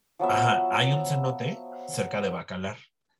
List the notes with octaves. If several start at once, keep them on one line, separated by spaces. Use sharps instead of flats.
F3 F#3 B3 E5